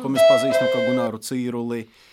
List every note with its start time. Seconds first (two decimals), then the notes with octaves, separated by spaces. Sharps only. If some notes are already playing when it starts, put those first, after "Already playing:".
0.15 E5
0.52 C5